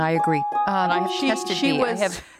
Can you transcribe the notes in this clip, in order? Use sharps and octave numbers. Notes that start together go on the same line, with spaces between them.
G#5 D6
G#5 D#6
F4 F#4
A4 G5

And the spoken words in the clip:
I agree. Um, and I have she- tested she. Was, I have